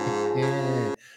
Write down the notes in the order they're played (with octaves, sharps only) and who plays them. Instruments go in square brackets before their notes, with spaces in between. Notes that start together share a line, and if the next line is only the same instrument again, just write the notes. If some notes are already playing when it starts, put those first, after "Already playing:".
Already playing: [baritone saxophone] G#2 [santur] F3 C#4 G#4
[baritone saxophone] C#3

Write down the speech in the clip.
é,